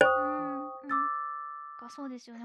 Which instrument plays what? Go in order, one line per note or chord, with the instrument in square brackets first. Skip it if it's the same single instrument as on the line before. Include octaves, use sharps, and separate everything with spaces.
[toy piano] C5 [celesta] G5 C#6 D#6
[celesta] D6 E6 A6